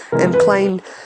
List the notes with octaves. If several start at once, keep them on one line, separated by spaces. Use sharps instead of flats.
C3 E3 G#3 A#4
B4